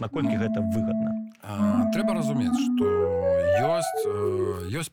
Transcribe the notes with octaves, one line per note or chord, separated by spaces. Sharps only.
C#4
A3
G#3
A3
G#3
B3
A3
A3
A3
B3
B3
C#4
B3
G#4
B4
C#5
D5
F#5
E5
F#5
A4
G#4
F#4
F#4
G#4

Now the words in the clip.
наколькі ну, гэта выгодна э, трэба разумець что ёсць э, ёсць